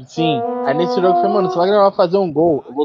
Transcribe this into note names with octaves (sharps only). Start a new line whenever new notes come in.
A#3
B3
B3
F4
F#4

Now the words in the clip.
Sim. Aí nesse jogo eu falei, mano, se o Wagner Love fazer um gol, eu vou